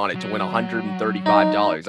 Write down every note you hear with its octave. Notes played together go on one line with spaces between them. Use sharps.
F#3
D#4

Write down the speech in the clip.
on it to win $135.